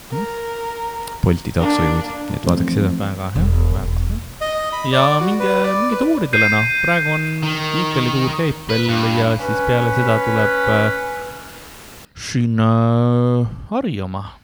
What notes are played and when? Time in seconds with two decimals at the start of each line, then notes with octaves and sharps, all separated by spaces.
0.11 A#4
1.59 A#3 D4
2.44 E3 F3 A3 C4
3.36 E1
3.78 E1
4.41 D#5
4.73 B5
4.92 D5
5.20 F#4
5.40 B4
5.63 D5
5.91 B4
6.33 G6 C7 D#7
7.43 D#3
8.70 B4
8.89 G2
9.38 C#4 B4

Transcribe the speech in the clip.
Nice. Bolti taksojuhid, nii et vaadake seda. väga hea, väga hea. Ja minge, minge tuuridele, noh, praegu on Miikali tuur käib veel ja siis peale seda tuleb äh, siin äh, Harri oma